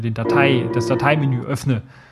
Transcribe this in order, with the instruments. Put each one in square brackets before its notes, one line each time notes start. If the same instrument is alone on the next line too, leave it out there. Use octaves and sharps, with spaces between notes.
[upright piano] A2 F3 A#3 D4 [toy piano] F4
[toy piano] F4
F4
E4
D#4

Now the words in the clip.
den Datei, das Dateimenü öffne